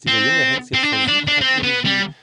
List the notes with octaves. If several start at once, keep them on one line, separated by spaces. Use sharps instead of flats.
C4
C4
D4
C4
D4
D4
C4
B3
G3